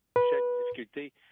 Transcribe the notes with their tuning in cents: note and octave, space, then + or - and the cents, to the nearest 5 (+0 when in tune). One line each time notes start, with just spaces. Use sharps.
B4 -15